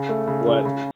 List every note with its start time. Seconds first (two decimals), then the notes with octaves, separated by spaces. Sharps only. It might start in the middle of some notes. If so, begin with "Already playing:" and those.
Already playing: C#3
0.09 A3
0.27 C#3
0.46 C#3
0.65 C#3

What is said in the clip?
what